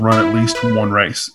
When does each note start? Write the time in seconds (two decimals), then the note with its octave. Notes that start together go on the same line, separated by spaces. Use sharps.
0.12 E4
0.55 B4